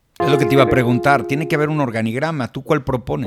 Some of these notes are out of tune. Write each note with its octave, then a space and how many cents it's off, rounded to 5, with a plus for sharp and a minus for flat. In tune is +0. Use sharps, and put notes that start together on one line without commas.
F4 +0 G#4 +0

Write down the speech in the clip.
Es lo que te iba a preguntar, tiene que haber un organigrama, ¿tú cuál propones?